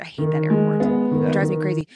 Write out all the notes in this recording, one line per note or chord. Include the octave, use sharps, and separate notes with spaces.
D#3
G#3
B3
D#3
D#3